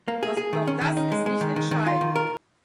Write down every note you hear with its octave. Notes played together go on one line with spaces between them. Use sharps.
A#3
G#4
G#4
D#3
C#4
D#3
D#4
G#3
G#3
D#3
D#3
D#3
F4
D#3
A#4